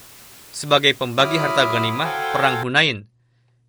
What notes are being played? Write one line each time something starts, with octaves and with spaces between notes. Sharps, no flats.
F#3 E4 B5 D6 D#6 F6
F#4 A4 C5 F5 G5 G#5